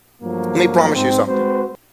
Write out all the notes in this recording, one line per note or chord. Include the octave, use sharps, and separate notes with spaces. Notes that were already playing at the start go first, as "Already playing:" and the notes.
G2 F3 F#3 A3 A#3
G#2 C4
G#3 C4 F#4 B4 C5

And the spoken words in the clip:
let me promise you something.